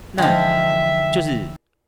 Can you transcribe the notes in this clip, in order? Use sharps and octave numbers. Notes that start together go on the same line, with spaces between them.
D3 E3 F3 G#3 E5 G5